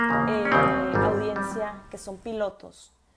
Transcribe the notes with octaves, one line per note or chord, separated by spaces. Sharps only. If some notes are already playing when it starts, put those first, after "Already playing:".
Already playing: A#3
D#2 C#3 F3
C#4
D#2 C#3 F3 C4
G#1 G#2 G3
G3